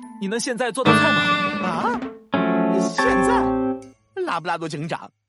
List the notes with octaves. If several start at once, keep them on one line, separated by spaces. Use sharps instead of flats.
G#2 D#3 A3 D4
F3 F#3 A3 C#4
C4 G4 C#5 A5